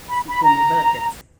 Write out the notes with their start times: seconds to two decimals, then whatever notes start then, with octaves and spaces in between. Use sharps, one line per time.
0.10 B5
0.28 B5
0.44 A#5